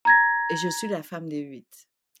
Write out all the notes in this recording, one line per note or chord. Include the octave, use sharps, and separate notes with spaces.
A#5 G#6 A#6